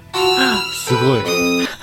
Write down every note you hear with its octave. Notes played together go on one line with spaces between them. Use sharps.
F4 F#4 A5 E6 F6
B5
A4 B4 G5
F2 D#6